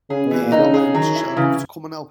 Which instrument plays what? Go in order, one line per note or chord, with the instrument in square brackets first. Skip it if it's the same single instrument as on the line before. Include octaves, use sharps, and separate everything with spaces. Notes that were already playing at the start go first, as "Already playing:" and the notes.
[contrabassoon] C#3 [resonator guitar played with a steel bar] G#4
[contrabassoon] B2
[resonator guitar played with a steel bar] E3
[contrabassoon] A#2
[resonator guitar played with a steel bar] D#4
[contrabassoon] C#3
[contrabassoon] C#3 [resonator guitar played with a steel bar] G#4
[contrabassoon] D#3 [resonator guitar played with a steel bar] F#3
[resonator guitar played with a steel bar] E4
[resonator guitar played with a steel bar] C#3 [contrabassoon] E3